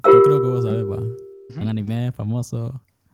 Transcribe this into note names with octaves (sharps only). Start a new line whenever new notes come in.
F4 G4 A#4 F5 E6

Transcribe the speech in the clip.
Yo creo que vos sabes, va. Un anime famoso